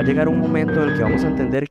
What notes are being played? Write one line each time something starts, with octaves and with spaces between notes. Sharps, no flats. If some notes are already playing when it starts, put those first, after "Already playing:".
Already playing: E2 C3 D#3 F#3 G#6
A2 F#3 B3
D3 F#3 A#3 G6
G#6
C2 C3 D#3 B6